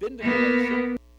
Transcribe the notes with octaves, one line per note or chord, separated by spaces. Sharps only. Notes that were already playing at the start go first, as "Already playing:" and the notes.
A#3 B3